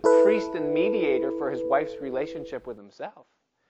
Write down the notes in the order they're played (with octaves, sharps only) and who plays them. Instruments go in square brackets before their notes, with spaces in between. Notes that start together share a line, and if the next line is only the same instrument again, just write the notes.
[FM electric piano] E4 A4 B4